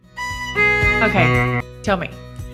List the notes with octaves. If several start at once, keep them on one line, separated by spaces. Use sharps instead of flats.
B5
G#4
B2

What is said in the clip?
Okay, tell me,